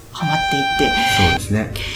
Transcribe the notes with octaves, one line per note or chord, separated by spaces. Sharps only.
G5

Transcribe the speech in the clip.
ハマっていって。そうですね。